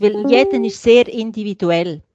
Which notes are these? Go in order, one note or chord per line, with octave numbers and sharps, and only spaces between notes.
G#4
C#4
G4